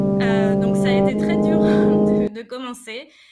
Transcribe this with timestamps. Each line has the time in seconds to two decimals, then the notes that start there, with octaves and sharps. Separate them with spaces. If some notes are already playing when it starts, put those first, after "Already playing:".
Already playing: D2 C3 G3
1.09 G1 F2 D#3 G#3